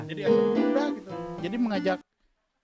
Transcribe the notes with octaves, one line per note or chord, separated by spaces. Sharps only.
E2 D3 G#3 A#3 B3 A#4
A#3 D4 E4 G4 B4
E3 F3
G3
D4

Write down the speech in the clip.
Jadi asa ya udah gitu. Jadi mengajak